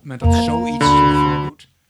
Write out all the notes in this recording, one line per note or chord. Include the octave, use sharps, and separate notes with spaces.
A#3 A#5
D2 D3 B5